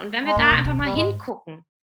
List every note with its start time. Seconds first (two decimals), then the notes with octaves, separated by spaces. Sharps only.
0.24 G#3
0.36 G#2 A#3
0.51 C3
0.65 C3
0.79 C#3
0.84 G3
0.94 G#2 G#3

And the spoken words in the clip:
Und wenn wir da einfach mal hingucken,